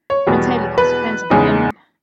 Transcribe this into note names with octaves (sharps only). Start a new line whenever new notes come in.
C#5
E2 B2 G3 B3
B4
E2 C#3 G#3 D#4